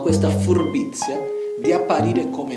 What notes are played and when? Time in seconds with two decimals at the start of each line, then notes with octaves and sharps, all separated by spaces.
0.09 G2
0.58 C6
1.02 G#5
1.16 G#4
1.64 G#4
1.99 A2
2.15 C4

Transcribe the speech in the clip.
questa furbizia di apparire come